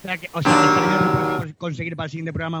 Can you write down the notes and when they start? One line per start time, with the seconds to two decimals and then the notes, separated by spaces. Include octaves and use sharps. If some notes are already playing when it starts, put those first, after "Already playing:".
0.45 D#2 F#3 D4